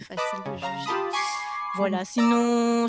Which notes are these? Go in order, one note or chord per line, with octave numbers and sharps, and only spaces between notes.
B4 D#5 A5 B5 D6
C#3
C#3 F5 A#5
F4 G4 A5 B5 D#6
G#5 B5 C#6 D6 C7
D5 A#5 D6 E6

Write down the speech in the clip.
facile de juger. Voilà, mmh. sinon